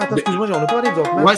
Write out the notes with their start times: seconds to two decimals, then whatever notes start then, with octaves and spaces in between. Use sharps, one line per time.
0.01 C#4
0.26 G#4
0.54 F5
0.69 G#4
0.85 C#4
1.05 F4